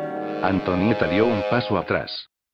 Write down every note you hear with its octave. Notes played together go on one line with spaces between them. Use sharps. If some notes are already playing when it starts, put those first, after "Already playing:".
Already playing: D#3 G3 A#3 C#4 F#4
G#2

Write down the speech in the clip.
Antonieta dio un paso atrás.